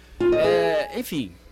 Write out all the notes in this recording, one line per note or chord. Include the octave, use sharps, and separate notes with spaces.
F4
D#5
G#4